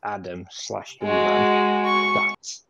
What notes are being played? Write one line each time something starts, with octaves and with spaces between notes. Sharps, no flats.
G#3 F#4
C#6